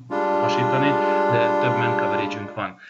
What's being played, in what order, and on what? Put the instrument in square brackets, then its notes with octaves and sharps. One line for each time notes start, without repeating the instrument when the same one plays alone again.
[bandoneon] G3 G#3 D4 F4